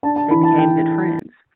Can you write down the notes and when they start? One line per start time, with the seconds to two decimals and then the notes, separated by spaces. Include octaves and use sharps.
0.03 D4 A5
0.16 A5
0.31 E3 B5
0.44 A5
0.58 G5